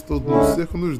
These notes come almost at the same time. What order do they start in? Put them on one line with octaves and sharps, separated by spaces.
D3 E4 C#4 G#3